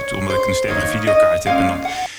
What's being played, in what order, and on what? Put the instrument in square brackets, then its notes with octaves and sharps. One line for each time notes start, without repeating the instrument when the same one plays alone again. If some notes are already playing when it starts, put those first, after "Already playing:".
Already playing: [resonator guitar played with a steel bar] C#5
C5
D#3 A#3 D#4 C#5
D#5
A#2 G#3 C#4 F5
F#5